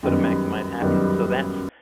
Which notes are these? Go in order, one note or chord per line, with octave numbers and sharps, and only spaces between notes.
F#2 D#3 G3 B3
F#2 D#3 G3 B3